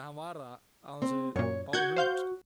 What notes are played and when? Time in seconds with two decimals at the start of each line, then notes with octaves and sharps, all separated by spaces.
1.02 C4
1.36 F#2 A#2 C#5
1.73 F#4 F#5 G6 G#6
1.96 C5 F5 G6